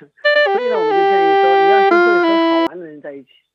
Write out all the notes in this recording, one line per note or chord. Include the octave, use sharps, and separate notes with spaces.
D5
D5
G4
B4
A4
G4
F4
E4